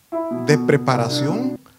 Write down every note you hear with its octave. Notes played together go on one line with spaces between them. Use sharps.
E4
B2
B2
B2
C2
D4
B2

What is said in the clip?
de preparación